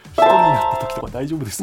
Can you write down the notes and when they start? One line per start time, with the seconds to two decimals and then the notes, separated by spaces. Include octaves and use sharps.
0.18 E5
0.22 A5
0.26 C5
0.30 A#5